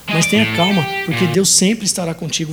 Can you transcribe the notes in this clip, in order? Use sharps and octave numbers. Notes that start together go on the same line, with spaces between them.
G#3 D#5
D5
A2
A4
G4
A#2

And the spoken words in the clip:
Mas tenha calma, porque Deus sempre estará contigo.